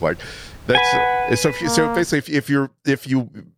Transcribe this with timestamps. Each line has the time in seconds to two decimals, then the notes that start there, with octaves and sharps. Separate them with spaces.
0.75 B4 F#5 G#5
1.63 A#3